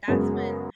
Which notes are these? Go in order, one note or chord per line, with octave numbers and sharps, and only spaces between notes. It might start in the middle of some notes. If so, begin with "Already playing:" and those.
F#2 C#3 G#3 B3 F#4